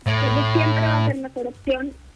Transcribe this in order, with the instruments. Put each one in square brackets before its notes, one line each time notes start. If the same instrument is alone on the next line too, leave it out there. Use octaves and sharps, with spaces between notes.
[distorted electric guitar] A2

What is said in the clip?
Entonces siempre va a ser mejor opción,